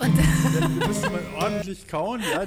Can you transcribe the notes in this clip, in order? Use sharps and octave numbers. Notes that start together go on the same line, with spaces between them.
C3 D#3 F3
G#3
G3
G#3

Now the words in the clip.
Und ja, müsste mal ordentlich kauen, ja.